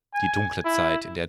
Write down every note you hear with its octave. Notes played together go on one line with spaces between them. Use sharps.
G#5
E4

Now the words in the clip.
Die dunkle Zeit, in der